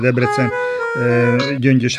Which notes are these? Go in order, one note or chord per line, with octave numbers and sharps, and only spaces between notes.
G#4
B4
A#4
F4
B4
C#5